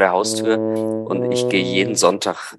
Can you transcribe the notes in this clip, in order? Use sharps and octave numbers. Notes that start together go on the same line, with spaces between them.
A2
B2
B2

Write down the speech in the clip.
der Haustür. Und ich gehe jeden Sonntag